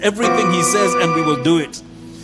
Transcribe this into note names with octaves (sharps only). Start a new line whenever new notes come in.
F3 B3 F#4 D6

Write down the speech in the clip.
everything He says, and we will do it.